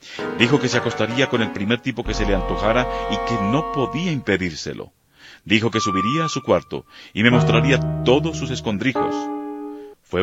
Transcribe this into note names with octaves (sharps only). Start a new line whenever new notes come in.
D#3 F3 G#3 A3 B3 D#4
F3 A#3 B3 C#4 D#4
G#1 G2 D#3 D5 F#6
A4 F#5
F#3 D4
B3 C#4 G#4
F1 A#3 C4 C#6
D6
D#2 D#3 D#4 F#4 D#5 E5
D4 G#4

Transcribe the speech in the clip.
Dijo que se acostaría con el primer tipo que se le antojara y que no podía impedírselo. Dijo que subiría a su cuarto y me mostraría todos sus escondrijos. Fue